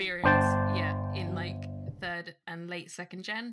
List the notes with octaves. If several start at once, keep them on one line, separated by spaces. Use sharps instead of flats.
G1 D4 C5 G5 A5